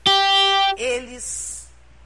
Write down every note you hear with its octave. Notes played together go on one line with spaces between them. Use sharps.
G4